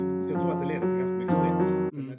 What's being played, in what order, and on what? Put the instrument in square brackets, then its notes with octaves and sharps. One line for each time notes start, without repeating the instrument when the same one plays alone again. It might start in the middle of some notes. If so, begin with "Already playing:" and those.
Already playing: [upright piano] F#2 C#3 F#3
F#2 C#3 F3
F#3
F2 D#3 F3
F#3